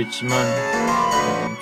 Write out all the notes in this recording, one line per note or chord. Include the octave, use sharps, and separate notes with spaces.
C#5 D#5 F5 A5 B5 C#6
G#4
E3 A#3 F#4
F3 F4 G4 C5 D#5
D2 D#4 B4 D#5 A#5 C#6